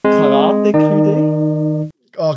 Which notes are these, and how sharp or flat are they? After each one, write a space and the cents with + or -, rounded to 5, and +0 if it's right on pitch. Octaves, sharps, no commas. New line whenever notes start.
G#3 +0 C4 +0
D#3 +0 D#4 -25 D5 +40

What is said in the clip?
Karateküde, Ah,